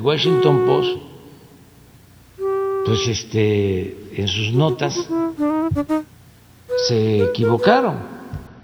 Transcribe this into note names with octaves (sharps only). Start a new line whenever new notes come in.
F#4
G4
F#4
F#4
F4
F4
E4
D4
D#4
E4
D4
D#4
B4
A#4
B4
A#4
B4